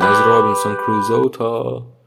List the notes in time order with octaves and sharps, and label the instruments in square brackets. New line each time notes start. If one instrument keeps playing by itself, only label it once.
[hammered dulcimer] G4 B4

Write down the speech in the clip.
از رابینسون کروزو تا